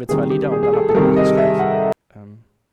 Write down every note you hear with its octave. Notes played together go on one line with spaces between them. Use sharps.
C3 D#3 G3 G#4
G4
G#4
G#4
A4
A4
C3 D#3 G3 A#4
D#5
E5
F#5